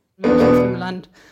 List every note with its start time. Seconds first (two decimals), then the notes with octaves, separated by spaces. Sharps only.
0.24 E2 B3 D4
0.40 B2 B3 D4